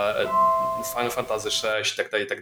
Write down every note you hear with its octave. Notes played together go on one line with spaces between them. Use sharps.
C5 E5 C6